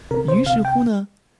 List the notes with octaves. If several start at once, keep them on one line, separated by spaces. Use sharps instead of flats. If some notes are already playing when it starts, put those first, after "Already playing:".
C3 A#4
C5
C3 F5
G5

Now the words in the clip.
于是乎呢，